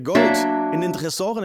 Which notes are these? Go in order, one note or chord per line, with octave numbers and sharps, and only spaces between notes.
F#3 A#3 D4 E5